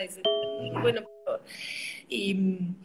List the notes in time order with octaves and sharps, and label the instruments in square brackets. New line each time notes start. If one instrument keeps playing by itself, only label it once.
[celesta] G#4 E5 G7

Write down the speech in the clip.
dice, mm, bueno, y,